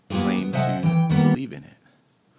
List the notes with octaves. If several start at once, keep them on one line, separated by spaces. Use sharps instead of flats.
A#3 B3 F4 G4 G#4
B3
C3 C5 D#5 E5 F#5 G#5
E3 G5
D#3 G3 A#3 B3